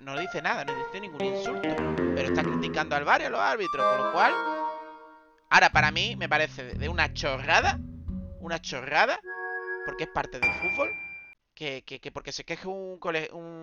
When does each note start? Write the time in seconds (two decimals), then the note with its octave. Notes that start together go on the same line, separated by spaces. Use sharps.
0.17 F5
0.68 A#4
1.20 G3
1.46 F5
1.64 D#3
1.78 D#2
1.98 F2
2.28 F2
2.44 E2
3.64 D6
3.78 G#3 C5 D6
4.03 E4
4.18 A#4 C#6
4.45 D#4
5.73 C3 G3
6.73 D#1
7.62 E2 C#3
8.08 F#3
9.23 F#4 A#4 G#6
10.43 D7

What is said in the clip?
No dice nada, no dice ningún insulto. Pero está criticando al y a los árbitros. Con lo cual. Ahora, para mí, me parece de una chorrada. Una chorrada. Porque es parte del fútbol. Que, que, que porque se queje un, cole- un,